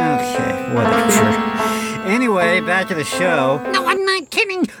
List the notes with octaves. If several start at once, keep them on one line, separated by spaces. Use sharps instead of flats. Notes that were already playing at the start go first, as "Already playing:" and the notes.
Already playing: B3
C4
A#3
A3
A#3
G#3
A3
A3
A3
C4
B3
C4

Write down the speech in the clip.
Okay, whatever. Anyway, back to the show. No, I'm not kidding.